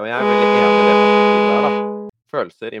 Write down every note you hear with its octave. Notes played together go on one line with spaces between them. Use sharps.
G#3 B4